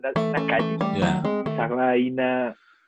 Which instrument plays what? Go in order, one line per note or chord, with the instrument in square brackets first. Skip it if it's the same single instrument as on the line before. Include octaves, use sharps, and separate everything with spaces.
[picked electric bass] E3 [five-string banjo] A3
[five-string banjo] A3 [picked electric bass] C#4
[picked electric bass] E3 [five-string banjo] A3
[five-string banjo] G3 [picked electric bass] A3
[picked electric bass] D#3 [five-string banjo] F#3
[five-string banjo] G#3 [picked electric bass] C4
[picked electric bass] D#3 [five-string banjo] A3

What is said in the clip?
la, en la calle, esa vaina,